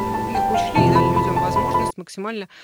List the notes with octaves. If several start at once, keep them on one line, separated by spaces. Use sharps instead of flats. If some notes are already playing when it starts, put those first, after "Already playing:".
Already playing: A2 G3 A5 B5
A5
G5
F5
F2 C3 E3 A5
B5
B5
A5
B5
B5